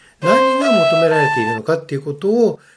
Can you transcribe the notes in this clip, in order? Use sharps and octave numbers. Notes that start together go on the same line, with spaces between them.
C5
E5
A5